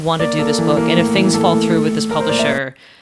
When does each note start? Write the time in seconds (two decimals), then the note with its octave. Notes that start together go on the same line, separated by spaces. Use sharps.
0.20 A#3 D5
0.39 A#3 A4
0.58 E3
0.77 A#3
0.97 A2
1.15 E3
1.34 A2 A4
1.53 A2
1.73 A3
1.91 A3
2.10 A3 A#4
2.20 C5
2.29 A#2 D5
2.39 E5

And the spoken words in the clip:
want to do this book. And if things fall through with this publisher,